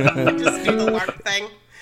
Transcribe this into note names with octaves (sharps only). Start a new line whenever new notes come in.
E3
C#4
F#4
A3